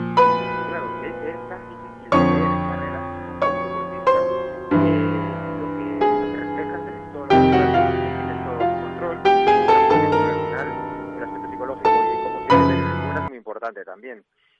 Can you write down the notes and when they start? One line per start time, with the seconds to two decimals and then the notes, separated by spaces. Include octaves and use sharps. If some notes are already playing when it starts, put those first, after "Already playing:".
Already playing: A#2 F3
0.17 B4 B5
2.12 F2 D3 F3 C#5 C#6
3.42 C#5 C#6
4.07 C5 C6
4.71 G2 E3
6.01 G#4 G#5
7.30 F2 C3 D#3 G4 G5
7.52 F#4 F#5
7.74 F4 F5
8.60 F4 F5
9.25 G4 G5
9.47 G#4 G#5
9.68 A4 A5
9.90 G2 D#3 A4 A5
10.12 A#4 A#5
11.85 A4 A5
12.50 F#2 C#3 F3 B4 B5